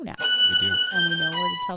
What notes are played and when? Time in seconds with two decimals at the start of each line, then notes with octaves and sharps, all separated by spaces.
0.21 F#6
0.93 G6
1.36 B5